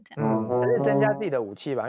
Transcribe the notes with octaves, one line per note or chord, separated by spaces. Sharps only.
A2
B2
C#3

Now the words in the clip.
这样，嗯，就是增加自己的武器吧。